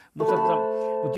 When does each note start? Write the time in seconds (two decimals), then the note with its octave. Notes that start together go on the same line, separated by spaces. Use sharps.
0.20 A3
0.28 B4
0.36 A4
0.45 C5